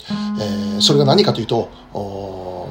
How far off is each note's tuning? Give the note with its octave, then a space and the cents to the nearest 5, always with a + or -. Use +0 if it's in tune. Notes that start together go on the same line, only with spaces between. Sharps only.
G#3 +5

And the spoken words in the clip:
え、それが何かというと、